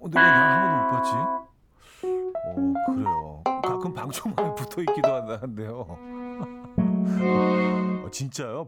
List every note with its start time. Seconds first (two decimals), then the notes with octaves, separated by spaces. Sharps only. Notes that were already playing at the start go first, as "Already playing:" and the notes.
0.15 C4 E4 F#4
2.03 F#4
2.35 E5
2.57 C#4
2.75 F5
2.88 C4
3.06 A#5
3.46 C4
3.64 F#3
4.38 G#3
4.87 G#4
5.04 E5
5.89 B3
6.78 F#3 G#3 A3
7.18 D#4 F#4 C5